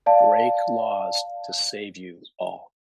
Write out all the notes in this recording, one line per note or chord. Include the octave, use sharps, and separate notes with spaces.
D5 F5 A5